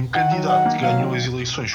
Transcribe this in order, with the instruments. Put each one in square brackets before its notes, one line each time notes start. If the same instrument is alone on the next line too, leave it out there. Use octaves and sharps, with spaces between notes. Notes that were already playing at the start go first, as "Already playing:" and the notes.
[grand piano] D#3 [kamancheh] F#5
[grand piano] F#3
[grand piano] D#3 [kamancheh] F#5
[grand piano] A#3
[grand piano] F#3 [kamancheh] F5
[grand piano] D#3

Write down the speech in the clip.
um candidato que ganhou as eleições